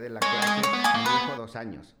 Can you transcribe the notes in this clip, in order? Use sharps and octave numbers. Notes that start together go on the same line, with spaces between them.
G#3 C#5
G#5 D#6
C#5
B3
A#3 G#5 D#6
A#3
B3 B4